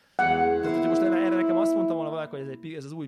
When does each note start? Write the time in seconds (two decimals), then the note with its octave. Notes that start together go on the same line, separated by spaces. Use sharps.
0.19 E2 G#3 F#5
0.64 A#3 E4 C5